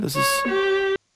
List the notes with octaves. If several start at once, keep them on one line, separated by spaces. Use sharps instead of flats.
C#5
G4